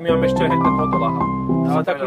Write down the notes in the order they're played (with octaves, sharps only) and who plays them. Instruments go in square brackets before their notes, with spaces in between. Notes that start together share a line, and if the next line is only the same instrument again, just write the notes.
[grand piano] C2 B4
C5
C3 E3 A5
B5
D6
C2 C6
D6
C3 E3 C6
B5
C2 C6
C3 E3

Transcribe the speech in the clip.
my máme ešte aj ten model, aha. To Ale takú